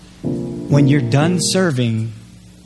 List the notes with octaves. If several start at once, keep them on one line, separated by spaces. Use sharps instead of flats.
D2 C3 F3 A#3 D4
D2 C3 F3 A#3 D4
A#2 G3 A#3